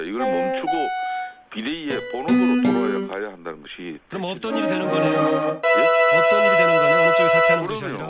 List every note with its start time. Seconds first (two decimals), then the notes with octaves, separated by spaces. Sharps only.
0.19 C4
0.67 F#5
1.90 B4
2.28 B3
2.64 G3
4.47 C#4 D#4
4.84 D#3 C#4 D#5
5.63 B4 E5